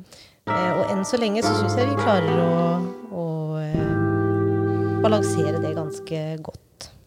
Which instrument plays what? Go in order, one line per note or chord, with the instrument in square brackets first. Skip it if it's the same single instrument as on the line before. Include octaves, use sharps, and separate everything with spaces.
[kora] D#4 A#4 D5 E5
D4
G#2 F4 A4
C#5
G#4 A#4 B4
B3 G4
[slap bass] G#2 E3 [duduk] G4